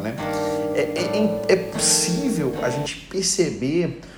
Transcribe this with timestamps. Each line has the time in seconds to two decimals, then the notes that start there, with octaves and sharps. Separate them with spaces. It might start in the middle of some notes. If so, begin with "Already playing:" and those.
Already playing: G3
0.18 G2 D#3 A#3 D4
0.96 A2 G3 D4
1.74 F2 D#3 A3
2.53 D3 A3 C4